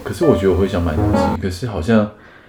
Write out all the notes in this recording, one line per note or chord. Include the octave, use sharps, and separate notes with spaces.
D5
G#2
E1 C#4